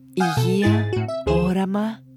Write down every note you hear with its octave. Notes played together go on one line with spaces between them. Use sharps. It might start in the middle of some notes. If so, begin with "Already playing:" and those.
F5 F#5 G#5 D#6 G6
B2 A4
G#2 E4 G#4 A6
A2 F#4
E5
D2 D#3 G#4 C5 E7